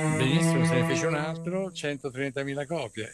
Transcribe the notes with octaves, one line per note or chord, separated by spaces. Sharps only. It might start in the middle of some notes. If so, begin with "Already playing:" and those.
Already playing: D#3
E3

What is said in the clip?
Benissimo, se ne fece un altro, 130.000 copie.